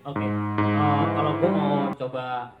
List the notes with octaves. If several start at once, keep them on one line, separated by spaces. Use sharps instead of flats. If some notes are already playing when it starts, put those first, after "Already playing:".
G#2
G#2
E3
G3